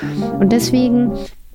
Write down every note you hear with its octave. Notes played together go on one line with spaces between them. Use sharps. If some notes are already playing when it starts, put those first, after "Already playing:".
D3
G3
A#3
C#3
G3 A#3 E4
B2
A#3 C#4
C#3
G3 C#4